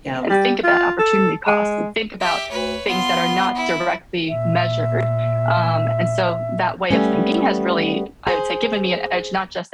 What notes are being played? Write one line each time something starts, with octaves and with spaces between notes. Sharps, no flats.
G3
F4
A4
G#3
G4 E5
D2 B4 C#5
B3 F4 C6
E4
A#2 E5
G3 A3 B3 C#4
G#4 C5